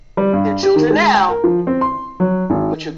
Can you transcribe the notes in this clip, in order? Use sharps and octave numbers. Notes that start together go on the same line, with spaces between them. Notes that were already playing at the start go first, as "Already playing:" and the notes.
G3
G2
G4
D#3
G#3
G5
A#4
F3
C4
C6
F#3
G#1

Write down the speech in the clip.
They're children now, but you're Mhm.